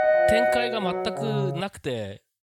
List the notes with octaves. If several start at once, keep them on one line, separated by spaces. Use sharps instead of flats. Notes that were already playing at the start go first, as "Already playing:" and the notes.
Already playing: D#5 F#5
F3
B2
F#3
C#3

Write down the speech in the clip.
展開が全くなくて、